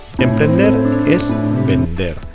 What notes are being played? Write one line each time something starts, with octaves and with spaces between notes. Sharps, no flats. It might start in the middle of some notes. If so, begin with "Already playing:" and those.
A2
C4
A4
D4
D4
A2
C3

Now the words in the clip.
Emprender es vender.